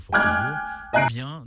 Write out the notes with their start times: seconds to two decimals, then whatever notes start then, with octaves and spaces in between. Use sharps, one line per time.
0.12 G5 G#5 D6 F6 F#6 G#6
0.93 D#5 G#5 A#5 F#6 C7 D7